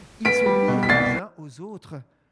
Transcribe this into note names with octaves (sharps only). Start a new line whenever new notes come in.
B3 B6 D7
G3
B2
B6
C2 A6 C7